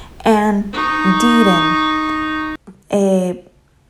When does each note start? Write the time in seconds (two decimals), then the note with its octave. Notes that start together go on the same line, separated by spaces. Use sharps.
0.73 D#4 C#6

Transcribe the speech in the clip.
and didn't uh,